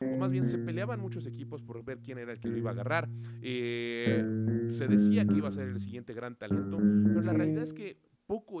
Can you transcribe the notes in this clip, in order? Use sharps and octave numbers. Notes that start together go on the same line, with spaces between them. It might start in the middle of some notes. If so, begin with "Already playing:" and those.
C3
A#2
A#2
A2
A#2
G#2
G2
G2
G#2
A2
D#3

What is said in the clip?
o más bien se peleaban muchos equipos por ver quién era el que lo iba a agarrar. Eh, se decía que iba a ser el siguiente gran talento, pero la realidad es que poco